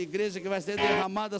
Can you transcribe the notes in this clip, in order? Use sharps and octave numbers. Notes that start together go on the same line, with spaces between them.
F2 G#3 E4 F4